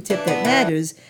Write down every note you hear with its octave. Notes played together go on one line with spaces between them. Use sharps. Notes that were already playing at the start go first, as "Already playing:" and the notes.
E3 D4
B3
E3